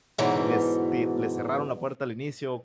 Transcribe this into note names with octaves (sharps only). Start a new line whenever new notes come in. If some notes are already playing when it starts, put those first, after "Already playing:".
G#2 B2 D3 E3 F#3